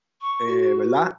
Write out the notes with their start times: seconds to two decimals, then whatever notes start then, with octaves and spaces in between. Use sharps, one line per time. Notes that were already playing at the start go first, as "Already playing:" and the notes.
0.21 C#6
0.47 F#4
0.82 B4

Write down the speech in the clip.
¿Verdad?